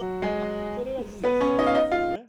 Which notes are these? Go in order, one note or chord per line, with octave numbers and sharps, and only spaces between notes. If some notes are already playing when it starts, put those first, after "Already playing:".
Already playing: F#3 F#4
G#3 G#4
B3 B4
C#4 C#5
D#4 D#5
F5
D#4 D#5
F4 F5